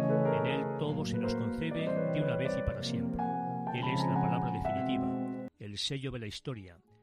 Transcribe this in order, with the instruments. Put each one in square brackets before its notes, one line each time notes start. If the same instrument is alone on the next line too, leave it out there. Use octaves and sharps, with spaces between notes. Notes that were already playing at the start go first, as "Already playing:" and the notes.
Already playing: [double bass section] C#3 E3 A3 C#4 [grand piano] C#5 D#5
[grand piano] A4 B4
G#4 A#4
G#4 A#4
[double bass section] A2 F#3 A#3
[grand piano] B4
A#4 C5
[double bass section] E3 G3 C4 [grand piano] D5
[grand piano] D#5
C5 D5
B4 C#5
B4 C#5
C5 D5
[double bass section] C3 F3 A#3
[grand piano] F#5 G#5
[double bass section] C#3 F3 G#3 C4 [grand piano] G5 A5
[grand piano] A5 B5
G#5 A#5
F#5 G#5
[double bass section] B2 G#3 C4 [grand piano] E5 F#5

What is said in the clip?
En Él todo se nos concede de una vez y para siempre. Él es la palabra definitiva, el sello de la historia,